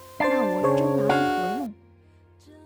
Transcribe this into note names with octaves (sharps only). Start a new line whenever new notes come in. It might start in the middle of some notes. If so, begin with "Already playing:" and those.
D4 C5 A6 C7
C#3 G#4 C5 C#5
D4 F#4 G#4 F5